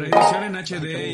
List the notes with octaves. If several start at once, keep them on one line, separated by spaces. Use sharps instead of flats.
D#5 G#5 A#5